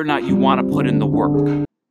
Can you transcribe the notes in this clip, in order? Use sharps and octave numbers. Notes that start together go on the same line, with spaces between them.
F4
G3
C4
D3
D3
D3
G#4